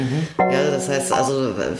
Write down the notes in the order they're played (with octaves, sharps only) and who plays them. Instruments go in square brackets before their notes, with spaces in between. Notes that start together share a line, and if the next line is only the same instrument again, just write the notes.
[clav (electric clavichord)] F#3 [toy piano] F#4 B4 D#5 F#5
[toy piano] G5 C6